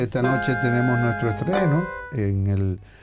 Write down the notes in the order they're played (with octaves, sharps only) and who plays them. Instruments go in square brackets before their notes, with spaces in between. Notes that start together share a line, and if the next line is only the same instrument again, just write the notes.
[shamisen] F3 [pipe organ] G#3 G#5 [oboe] F5 [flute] G6
[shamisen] G4 D5 F#5 [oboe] B4 [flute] C5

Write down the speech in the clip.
Ah, Esta sí. noche tenemos nuestro estreno en el